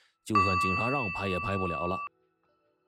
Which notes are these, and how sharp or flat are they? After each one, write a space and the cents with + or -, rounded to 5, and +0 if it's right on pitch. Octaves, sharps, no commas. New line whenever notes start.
D6 -30